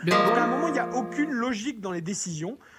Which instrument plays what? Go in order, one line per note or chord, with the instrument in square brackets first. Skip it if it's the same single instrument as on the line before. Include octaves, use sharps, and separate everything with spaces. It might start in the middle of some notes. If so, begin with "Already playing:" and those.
[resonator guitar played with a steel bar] F3 G#3 A#3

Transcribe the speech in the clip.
Bien Donc entendu. à un moment, il n'y a aucune logique dans les décisions.